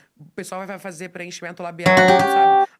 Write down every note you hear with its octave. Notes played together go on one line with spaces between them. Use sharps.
F#3
F#4
G4
G4